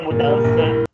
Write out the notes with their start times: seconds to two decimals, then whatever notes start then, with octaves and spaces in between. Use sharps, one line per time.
0.11 A#2 A#4
0.27 G3
0.45 A#1
0.61 A2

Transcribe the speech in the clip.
mudança